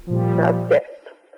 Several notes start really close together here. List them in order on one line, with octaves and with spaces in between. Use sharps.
F3 A#2 G3